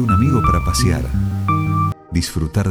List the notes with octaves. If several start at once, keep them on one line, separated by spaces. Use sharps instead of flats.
F2 E6
D#3
C2 D6
C2
B2
C2
G2
G2
D#3 D6
G2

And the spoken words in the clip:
un amigo para pasear, disfrutar